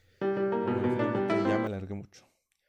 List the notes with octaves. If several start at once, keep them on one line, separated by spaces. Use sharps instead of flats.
G3
G3
A#3
B2
B2
D4
G3
E4
C4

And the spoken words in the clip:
Pero bueno finalmente ya me alargué mucho.